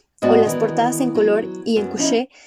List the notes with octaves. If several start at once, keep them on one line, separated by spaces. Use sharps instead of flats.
G#2 G#3 B3 F#4 D5 F#5
D#3 E3 B3
F#3
F#2 B3
F3 C#4 D#4 E4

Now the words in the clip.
o las portadas en color y en couché